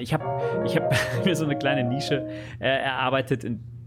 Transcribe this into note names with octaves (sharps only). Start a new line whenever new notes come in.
C3 C#5 F5
A#4 C#5
F3 G#3
A#4 C#5
F5
C3 C5 D#5
C5
F3 G#3 A#4 C#5
D#3 C#5 F5
D#5 F#5
G#3 C#4 F4
C#5 F5
D#3 C5 D#5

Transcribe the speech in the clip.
Ich habe ich hab mir so eine kleine Nische äh, erarbeitet, in